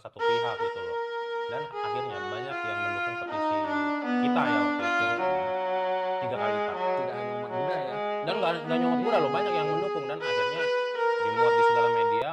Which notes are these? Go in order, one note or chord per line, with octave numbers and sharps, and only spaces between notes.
A#4
A#4
G#4
F#4
F4
D#4
D4
B3
D4
F4
F#3
G#3
F#3
G#3
F#3
G#3
A#3
B3
G#4
B4
B4
A#4
A#4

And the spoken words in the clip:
satu pihak gitu loh. Dan akhirnya banyak yang mendukung petisi kita ya waktu itu tiga kali lipat. Tidak hanya umat Buddha ya. Dan nggak nggak nyomot Iya, Buddha loh, banyak yang betul. mendukung dan akhirnya dimuat di segala media